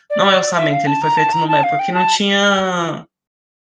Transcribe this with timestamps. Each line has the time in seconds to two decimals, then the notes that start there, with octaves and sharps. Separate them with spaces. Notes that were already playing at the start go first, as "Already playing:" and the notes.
0.10 D5
0.57 E5
0.72 F5
0.87 A5
1.02 A#5
1.17 A5
1.33 A#5
1.48 A5
1.63 F5
1.79 G5
1.94 A5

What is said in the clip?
não é orçamento. Ele foi feito numa época que não tinha